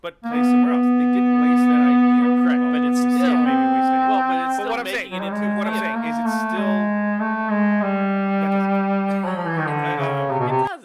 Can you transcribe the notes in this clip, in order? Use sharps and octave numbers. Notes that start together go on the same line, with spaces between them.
A#3
B3
B3
B3
C4
F#3
G3
G#3
A3
A#3
A3
G#3
A3
G#3
G3
F#3
F3
E3
D#3
D3
C#3
C3
B2
C3